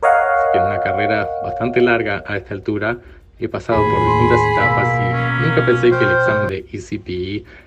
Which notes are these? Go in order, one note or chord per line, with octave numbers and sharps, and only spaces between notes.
A#4 C#5 D#5 F5 F#5
D#2 A2 G#4 B5
C6
B2 A#3 E6 B6
C#4
C5 G5 F6 G6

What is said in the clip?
Así que en una carrera bastante larga a esta altura, he pasado por distintas etapas y nunca pensé que el examen de ECPE